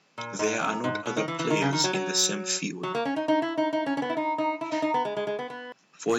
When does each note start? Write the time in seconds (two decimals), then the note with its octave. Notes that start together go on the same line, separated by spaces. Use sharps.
0.18 A#2
0.39 G#2
0.61 F#2
0.84 G#2
1.06 B2
1.17 D#3
1.28 E3
1.39 E3
1.50 D#3
1.62 C#3
1.73 D#3
1.84 F#3
1.94 F#3
2.83 F#3
2.95 A#3
3.05 C#4
3.16 D#4
3.28 D#4
3.42 E4
3.57 D#4
3.73 D#4
3.86 C#4
3.97 C#4
4.02 B3
4.10 E4
4.17 D#4
4.38 D#4
4.61 E4
4.72 D#4
4.82 D#4
4.94 B3
5.05 G#3
5.17 G#3
5.27 G#3
5.39 B3
5.50 B3